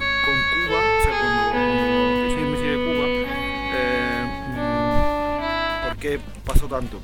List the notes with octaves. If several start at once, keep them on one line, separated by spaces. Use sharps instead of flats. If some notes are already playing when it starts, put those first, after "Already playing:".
Already playing: C#5
A4
G#4
B3
B3
C#4
D4
E4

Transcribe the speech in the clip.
con Cuba, o sea, cuando, cuando los me de Cuba, eh, mm, ¿por qué pasó tanto?